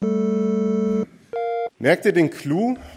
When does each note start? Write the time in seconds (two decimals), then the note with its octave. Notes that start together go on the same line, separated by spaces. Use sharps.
0.02 G3 A3 A4
1.33 A#4 F5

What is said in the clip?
Merkt ihr den Clou